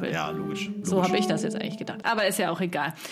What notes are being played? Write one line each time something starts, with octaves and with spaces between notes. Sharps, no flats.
F#3 G4
G3
G#3
G3
G#3
G3
G#3 F#4
A3